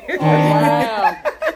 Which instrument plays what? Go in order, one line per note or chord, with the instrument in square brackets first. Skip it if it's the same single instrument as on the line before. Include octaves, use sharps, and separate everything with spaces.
[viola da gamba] D#3 [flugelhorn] D4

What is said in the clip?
Oh, wow.